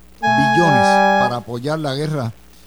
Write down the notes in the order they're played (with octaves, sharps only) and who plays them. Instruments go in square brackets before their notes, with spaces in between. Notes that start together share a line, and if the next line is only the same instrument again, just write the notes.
[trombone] A3 [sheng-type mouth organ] G#5
[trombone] G3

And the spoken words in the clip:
billones para apoyar la guerra